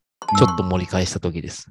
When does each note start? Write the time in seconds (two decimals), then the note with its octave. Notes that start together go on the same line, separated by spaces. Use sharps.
0.22 C6
0.28 A5
0.35 E6
0.42 C#6
0.48 C6